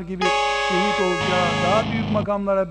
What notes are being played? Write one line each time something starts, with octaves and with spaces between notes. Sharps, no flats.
G#4 C#5 D5 G#5
D#2 G#2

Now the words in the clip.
gibi şehit olacağı, daha büyük makamlara